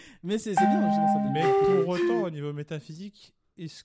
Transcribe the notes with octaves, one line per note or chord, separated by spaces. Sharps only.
G#3 G5
G4
F4